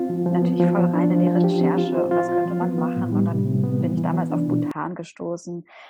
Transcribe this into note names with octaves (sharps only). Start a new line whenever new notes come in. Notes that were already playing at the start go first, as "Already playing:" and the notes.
Already playing: C4 F4
F3
F3
B3
F3
F3
D4
F3
F3
G4
C4
F4
C5
F4
F4
F3
B3
B3
A2
G3
C3
C3
B3
E3
E3
E3
D4
B2